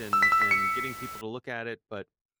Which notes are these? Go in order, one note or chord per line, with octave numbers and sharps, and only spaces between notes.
E6
B6
E6
B6
C#7